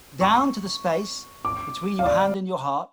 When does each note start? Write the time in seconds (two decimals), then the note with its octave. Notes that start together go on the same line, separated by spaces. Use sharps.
0.21 C#6
1.45 D6
1.99 F5
2.06 D5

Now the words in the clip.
down to the space between your hand and your heart.